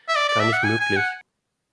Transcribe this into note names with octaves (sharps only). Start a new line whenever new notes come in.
E5
D5
D5
E5
F#5
G#5
G#5
F#5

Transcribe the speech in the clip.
gar nicht möglich.